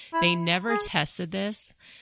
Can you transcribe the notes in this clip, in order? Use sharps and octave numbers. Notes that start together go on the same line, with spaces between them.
E4
G#4